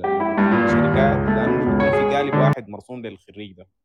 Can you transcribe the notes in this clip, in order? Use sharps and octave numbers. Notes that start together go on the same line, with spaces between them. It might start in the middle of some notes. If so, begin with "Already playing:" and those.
G4
E4
G2
A#2
D#2
C#2
A3
B2
C#2
C#5
G#4
D3